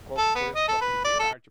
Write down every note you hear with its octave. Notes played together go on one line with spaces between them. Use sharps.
A4
B3
D#5
A4
B4
D5
A4